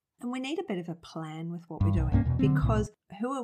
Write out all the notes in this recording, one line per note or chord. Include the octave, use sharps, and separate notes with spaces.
G2
B1
B1 G2 A#3 C#4
E2 B2
D3 F#3 C4
B1 A2